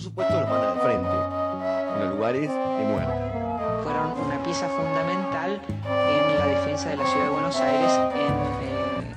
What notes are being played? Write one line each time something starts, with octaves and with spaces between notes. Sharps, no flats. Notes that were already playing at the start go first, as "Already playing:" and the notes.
C#4 E5
C4 D#5
B3 D#5
C#4 D#5
D#5
E5
D#5
D#5
C4 D5
E5
B3
A#3
A3 D#5
B3 B4
C#4 C5
C#5
C4 D5
C#4
C#4
C#4
C4 C#5
C#4
C4 E5
D#5
B3 D5
C#5
C#4 D5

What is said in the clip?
supuesto los mandan al frente, en los lugares de muerte. fueron una pieza fundamental en la defensa de la ciudad de Buenos Aires en, eh,